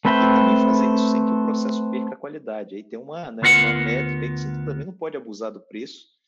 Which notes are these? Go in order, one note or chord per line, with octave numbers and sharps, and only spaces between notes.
A3 C4 B4 E5 G5
D2 B3 F4 A#4 F#5